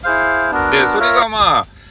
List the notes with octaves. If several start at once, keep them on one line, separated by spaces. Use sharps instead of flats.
E4 G#4 C5 F5
B3 D4 F#4 A#4
F4 A#4 C#5 E5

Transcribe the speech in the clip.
でそれがまあ